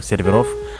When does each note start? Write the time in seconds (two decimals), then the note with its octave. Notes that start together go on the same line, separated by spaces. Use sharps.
0.25 G#4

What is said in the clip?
серверов,